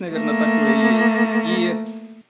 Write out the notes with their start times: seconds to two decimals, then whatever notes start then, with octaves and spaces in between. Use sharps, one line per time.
0.11 A3 A#3